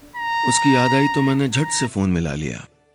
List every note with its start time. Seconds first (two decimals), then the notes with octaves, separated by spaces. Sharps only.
0.16 A#5
1.53 A#5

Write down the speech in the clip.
उसकी याद आई तो मैंने झट से फ़ोन मिला लिया।